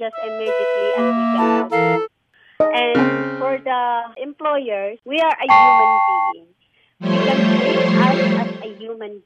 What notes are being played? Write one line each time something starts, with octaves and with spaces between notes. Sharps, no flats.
E5
B4
A#3
E4 A4 B4 A5
E3 A4 A#4 F5
D#5
C#3 C4
G5 A5 C#6 C7
F3 G3 A3 C5 C#5 C6